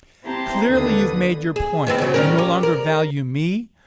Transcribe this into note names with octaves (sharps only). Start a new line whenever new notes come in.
C4 E4 G4 C5 A5 A#5
D#2 D3 B4 D#6
G#4
D#3 B3 C4
C#3 F#3
G3 C#4 A#4
G4
A#4